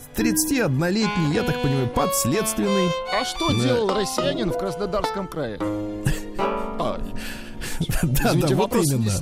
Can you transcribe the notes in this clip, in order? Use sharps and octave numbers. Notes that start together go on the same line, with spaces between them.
D#4
G#3
B3
C#5
A3
C5
F#5
D6
C4
C3 F3 D#5
E4 F4
B4 F5
A4
G#2
G3 A3 B3 C#4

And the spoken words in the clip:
31-летний, я так понимаю, подследственный. А что Да. делал россиянин в Краснодарском крае? А, Да, извините, да, вот